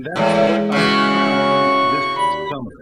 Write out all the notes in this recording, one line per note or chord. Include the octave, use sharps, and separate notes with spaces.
E2 A2 G#3 C#5
C#3 E3 C#4 F#4 C#6
D#2 G4 D5 B5